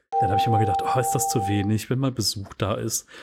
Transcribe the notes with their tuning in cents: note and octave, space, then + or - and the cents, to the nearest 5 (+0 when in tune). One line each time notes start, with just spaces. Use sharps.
A#4 +0 G5 +0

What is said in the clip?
dann habe ich immer gedacht, oh, ist das zu wenig, wenn mal Besuch da ist.